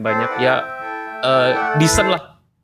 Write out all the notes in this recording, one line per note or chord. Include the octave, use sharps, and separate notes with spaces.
C4 A4 C5
B4 D5
E4 A4 D5 F#5
E5 G5
C4
E4 A4
A3
E4 A4
A3 D5 F#5
A4
E4 A4 B4
A4 C5